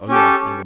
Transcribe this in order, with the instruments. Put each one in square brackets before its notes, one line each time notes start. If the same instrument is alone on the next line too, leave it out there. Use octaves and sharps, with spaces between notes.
[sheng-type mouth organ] C#4
G4
A4